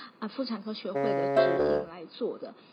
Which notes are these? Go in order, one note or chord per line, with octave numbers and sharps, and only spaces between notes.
C#3
F#4 C5 E5
D2